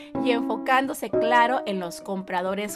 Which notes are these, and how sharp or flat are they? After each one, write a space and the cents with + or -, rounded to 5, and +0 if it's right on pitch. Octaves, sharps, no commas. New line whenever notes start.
C#4 -40 E4 +0
D#4 +0 F#4 +0 D#5 +0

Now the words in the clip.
y enfocándose claro en los compradores